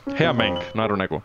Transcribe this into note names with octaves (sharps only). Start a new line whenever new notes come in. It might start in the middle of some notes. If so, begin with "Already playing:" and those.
C#4
B2
F2
F#7
G#4